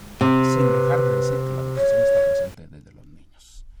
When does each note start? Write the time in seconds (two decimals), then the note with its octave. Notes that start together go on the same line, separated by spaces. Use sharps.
0.21 C3
0.55 B4
1.76 C#5